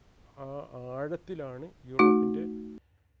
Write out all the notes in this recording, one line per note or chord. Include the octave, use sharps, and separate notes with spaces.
A3 D#4 F#4